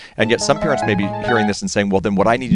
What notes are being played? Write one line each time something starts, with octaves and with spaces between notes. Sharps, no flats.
G#2 A5
G#3
E5
G#3
F#5
A2 G#5
G#3
A5
G#3 F#5
G#5